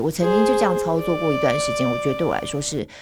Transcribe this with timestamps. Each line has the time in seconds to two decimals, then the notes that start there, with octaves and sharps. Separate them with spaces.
0.20 G#4 C5
0.99 D5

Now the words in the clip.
我曾经就这样操作过一段时间，我觉得对我来说是